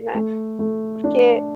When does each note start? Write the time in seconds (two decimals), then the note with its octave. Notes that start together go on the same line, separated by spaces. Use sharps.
0.15 A3
0.59 A3
1.04 D4